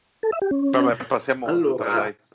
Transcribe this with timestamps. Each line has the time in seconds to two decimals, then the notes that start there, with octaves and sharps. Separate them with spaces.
0.23 A4
0.32 E5
0.42 G4
0.51 C#4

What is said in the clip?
Vabbè, passiamo Allora,